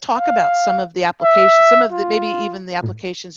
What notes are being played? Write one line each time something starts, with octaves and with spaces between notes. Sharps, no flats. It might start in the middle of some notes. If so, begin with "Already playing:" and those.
F5
E5
F4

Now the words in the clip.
talk about some of the applications some of the maybe even the mm-hmm. applications